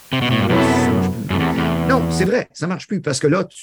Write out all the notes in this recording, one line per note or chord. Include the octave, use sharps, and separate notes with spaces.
C3
B2
A2
G2
F#2 C3 F#3 B3 E4 A4
F#2 C3 E3 A3
E2
E2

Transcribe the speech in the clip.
non, là, ça ne marche plus. Non, c'est vrai, ça ne marche plus parce que là,